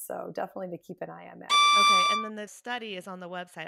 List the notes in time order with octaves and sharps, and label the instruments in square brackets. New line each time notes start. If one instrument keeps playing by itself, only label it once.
[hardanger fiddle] D6